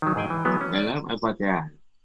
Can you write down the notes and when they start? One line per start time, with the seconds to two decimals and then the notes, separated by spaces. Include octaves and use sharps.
0.02 D#3 F#3
0.16 G#2 G#4 G5 G#5
0.30 E3
0.45 E3 F#3 G#3 B3
0.61 C#4
0.75 D5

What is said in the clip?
Dalam Al-Fatihah.